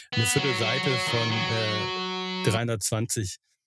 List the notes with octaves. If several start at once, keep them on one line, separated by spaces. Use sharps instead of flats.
B3
F#3
F#3
F#3
D#3
F#3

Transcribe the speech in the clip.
eine Viertelseite von äh, 320